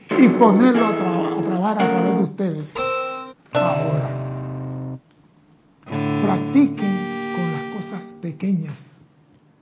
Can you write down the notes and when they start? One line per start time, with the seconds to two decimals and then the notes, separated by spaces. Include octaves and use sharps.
0.11 D3 D#3 F3 F#3 G#3
0.75 E3 G#4 A4 E5
1.79 C#3 A3 A#4 F#5
2.76 C4 A#4 E6
3.55 C3 D4 D#4 E5
5.87 A2 D3
6.75 A#3 G4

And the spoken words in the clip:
y ponerlo a, tra a trabajar a través de ustedes. Ahora, practiquen con las cosas pequeñas.